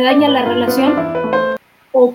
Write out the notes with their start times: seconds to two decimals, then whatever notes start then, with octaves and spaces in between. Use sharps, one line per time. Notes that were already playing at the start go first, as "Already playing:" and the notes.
0.10 D5
0.18 A2
0.27 B4
0.45 G2 F4
0.68 G2 B3
0.78 C4
0.87 D4
0.97 E2 E4
1.15 B4
1.24 A3
1.33 C5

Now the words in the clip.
daña la relación? ¿O